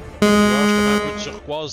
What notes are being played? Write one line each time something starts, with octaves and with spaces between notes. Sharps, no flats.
G#3